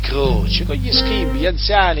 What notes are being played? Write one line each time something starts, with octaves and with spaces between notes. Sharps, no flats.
G1 F3
C4 A#4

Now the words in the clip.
croce con gli scribi, gli anziani,